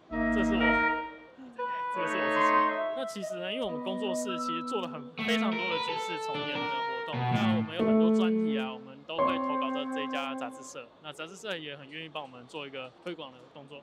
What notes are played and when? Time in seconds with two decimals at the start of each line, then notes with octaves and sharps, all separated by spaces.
0.11 G#1 A#3 D#4 E5
0.60 A#4
1.59 B4
1.96 A3 D#4 C#5
2.36 C6
2.70 E5
3.22 D#5
3.69 B3 B4
4.28 E6
5.19 A3
5.53 A#4
5.72 B4
5.89 A4
6.35 D4
6.55 A#4
7.14 B2
7.32 A2
7.79 A3
9.18 C4 C#5 C6